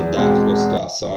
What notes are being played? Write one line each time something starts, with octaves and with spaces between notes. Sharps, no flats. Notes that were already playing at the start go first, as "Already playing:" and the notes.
Already playing: E2
B2 G#3 C4